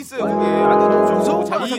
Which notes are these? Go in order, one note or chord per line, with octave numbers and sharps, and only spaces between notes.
F#2 E3 G#3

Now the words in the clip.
있어요 아유, 그게 라디오 뭐 너무 법적으로 무서운 뭐?